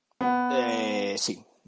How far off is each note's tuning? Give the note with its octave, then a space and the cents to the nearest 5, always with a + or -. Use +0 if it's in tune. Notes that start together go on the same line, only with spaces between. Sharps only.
B3 +5